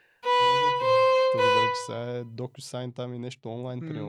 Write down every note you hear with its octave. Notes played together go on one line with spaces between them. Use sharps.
B4
C5
B4